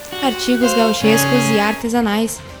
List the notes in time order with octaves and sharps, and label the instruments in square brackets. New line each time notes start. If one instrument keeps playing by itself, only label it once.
[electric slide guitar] F#4
[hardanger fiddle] C5 F5
[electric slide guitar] G#2 C#3 D5 [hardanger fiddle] C#4 G#4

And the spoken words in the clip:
artigos gauchescos e artesanais.